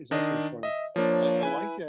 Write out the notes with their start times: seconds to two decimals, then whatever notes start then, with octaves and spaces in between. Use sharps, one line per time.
0.11 D#3 D4 D#5
0.63 D#5 E5
0.96 F3 A#3 D4 C#5
1.43 E4 B4 G#5